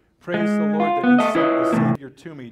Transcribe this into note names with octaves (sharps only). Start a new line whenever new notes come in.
G#3
F4
B3
A3 D#5
E4 F4 B4 C#5 D#5
A2 C3 D#3 E3 A3 A#3